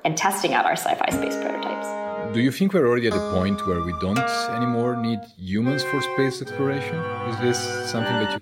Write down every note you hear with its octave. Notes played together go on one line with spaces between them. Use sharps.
G#3 C#4 A#4
G#3 D6
A#3
F#4 C5 G5 C6
G#2 B2 B3 G#4 G5
C#6
F#4 F#5
G3 D4 A5 A#5 F#6